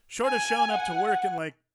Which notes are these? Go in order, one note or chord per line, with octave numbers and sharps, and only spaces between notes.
G#5
F#5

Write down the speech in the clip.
short of showing up to work in like